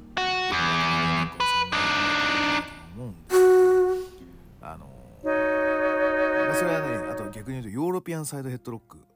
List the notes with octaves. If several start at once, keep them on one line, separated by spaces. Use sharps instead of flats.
F#4
E2
B4
D4 D#4
F#4
D#4 F#4 C#5